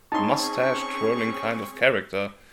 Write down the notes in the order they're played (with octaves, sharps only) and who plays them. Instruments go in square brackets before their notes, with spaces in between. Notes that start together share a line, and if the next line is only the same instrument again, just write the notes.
[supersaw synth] C4 C#4 G#4 [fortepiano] D#4 C6 [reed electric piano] A5 [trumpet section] C#6